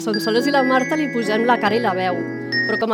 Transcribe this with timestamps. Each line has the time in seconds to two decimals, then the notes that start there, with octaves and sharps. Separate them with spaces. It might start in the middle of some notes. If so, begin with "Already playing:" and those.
Already playing: E3
0.14 G#6
0.36 G#3 C#4 F#4 C#5 G#6
0.57 B6
0.79 E3 C#7
1.22 G#3 C#4 F#4 C#5 B6
1.65 B2 G#6
2.08 A#3 C#4 E4 G#4
2.52 B2 A#6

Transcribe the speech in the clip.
Sonsoles i la Marta, li posem la cara i la veu, però com